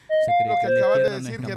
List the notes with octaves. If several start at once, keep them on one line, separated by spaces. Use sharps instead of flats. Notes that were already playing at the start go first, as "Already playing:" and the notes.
D#5
F5
F5
C5